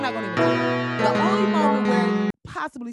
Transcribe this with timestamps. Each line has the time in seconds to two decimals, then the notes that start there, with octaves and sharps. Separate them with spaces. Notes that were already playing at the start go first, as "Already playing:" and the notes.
Already playing: A2 A4 C#5 G#5 B5
0.37 B2 E4 B4 E5 B5
0.99 A3 F#4 B4 D#5 A5
1.15 G#3
1.60 B4 D#5 A5 C#6
1.85 G#3
1.91 F#3